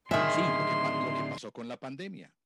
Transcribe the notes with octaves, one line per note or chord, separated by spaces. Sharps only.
A2 D3 D#3 G#3 E5 C6